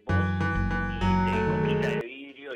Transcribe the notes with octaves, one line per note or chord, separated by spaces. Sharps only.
F#2 E3
E3
F#1
E3
F#1 F#3
A3
D#3
G#3